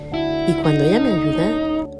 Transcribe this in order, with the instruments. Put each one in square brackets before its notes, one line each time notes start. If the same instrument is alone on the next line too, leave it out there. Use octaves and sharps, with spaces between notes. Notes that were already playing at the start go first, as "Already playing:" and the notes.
[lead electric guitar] E4
D#4